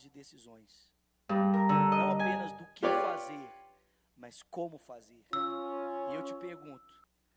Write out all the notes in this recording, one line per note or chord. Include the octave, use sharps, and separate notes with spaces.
G2
A#4
D3
D#5
G#5
F4 G4 B4 C#5 D5
C#4 F4 E6